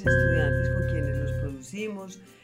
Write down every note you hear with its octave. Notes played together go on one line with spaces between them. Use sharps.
G#1 F2 B2 C5 G6 G#6